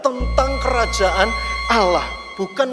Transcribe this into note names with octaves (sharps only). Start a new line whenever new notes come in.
A#1 C#6 C7